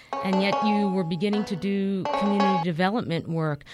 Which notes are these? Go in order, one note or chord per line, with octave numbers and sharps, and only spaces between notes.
C#4
D4
C#4
B3
D4
C#4
D4
C#4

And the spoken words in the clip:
and yet you were beginning to do community development work.